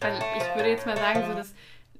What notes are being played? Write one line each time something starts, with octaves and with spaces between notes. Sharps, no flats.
A2
A3
F3
A2
A2
A3
F3